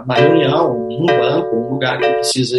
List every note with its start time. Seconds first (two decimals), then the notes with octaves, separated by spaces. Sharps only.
0.16 F#4 A4 D5 F5
1.08 F#4 A4 D5 F5
1.99 F#4 A4 D5 F5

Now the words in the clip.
uma reunião num banco, um lugar que eu preciso